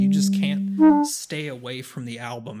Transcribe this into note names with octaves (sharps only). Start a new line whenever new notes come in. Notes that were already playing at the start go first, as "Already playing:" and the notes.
Already playing: G3
D#4
D4